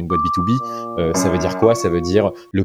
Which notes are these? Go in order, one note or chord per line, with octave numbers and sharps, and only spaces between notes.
D6
A#2
F#2
F4 C#6